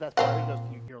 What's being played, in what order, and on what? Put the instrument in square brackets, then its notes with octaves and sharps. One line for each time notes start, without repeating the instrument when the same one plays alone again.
[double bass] A#2 [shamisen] C4 F5 F#5